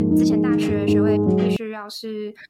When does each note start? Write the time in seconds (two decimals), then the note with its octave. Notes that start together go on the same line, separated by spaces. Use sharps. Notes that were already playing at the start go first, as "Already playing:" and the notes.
Already playing: G#2 F3 A#3
0.11 G#2 D#4
0.30 G#3
0.50 D#3
0.68 G#2
0.88 G#2
1.07 G#3
1.26 F#3